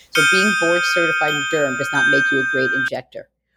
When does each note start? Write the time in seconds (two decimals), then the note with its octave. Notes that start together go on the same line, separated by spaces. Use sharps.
0.15 D#6 F6 G6 C#7 D#7 G7
1.28 G7
1.95 G6